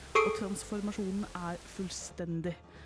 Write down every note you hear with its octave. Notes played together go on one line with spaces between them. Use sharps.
G#4 A4 C#6 D#6 C7 D7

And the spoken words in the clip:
Og transformasjonen er fullstendig.